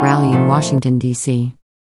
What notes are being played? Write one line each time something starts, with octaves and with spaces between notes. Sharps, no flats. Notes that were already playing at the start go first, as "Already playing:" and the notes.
Already playing: F#3 A3 C#4 D#4 F4
A#2 F3 A3